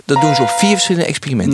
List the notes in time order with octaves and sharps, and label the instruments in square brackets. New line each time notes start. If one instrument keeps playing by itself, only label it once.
[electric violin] B4 F5 [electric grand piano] A#5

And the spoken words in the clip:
Dat doen ze op vier verschillende experimenten.